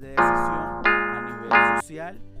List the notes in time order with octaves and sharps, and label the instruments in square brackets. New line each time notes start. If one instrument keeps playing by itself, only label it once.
[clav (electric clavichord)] A#2 F3 G#3 F4
A#2 G#3 F4
A#2 G#3 F4